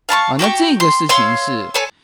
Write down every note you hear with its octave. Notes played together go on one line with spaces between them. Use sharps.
F5 A5 B5 C#6
F#4 G4 G5 C#6
C6
C#5 F5 C6 E6
A4 C#5 G#5